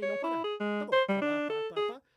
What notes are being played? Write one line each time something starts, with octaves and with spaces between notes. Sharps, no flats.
C#5
E4
G#4
G#3
C5
G3
D4
A4
G#4